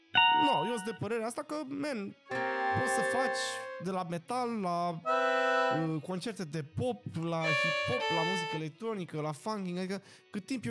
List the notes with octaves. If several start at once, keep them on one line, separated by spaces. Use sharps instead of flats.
F#5 A#5
A#3 C4 G4 C5 C#5 A6
C4 B4 E5
C#5 D5
A4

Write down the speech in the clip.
nu, eu sunt de părerea asta că, man, poți să faci de la metal la uh, concerte de pop, la hip-hop, la muzică electronică, la funking, adică cât timp e